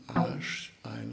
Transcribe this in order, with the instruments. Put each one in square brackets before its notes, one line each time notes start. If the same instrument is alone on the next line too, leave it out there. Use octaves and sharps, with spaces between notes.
[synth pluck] E3 F3 B3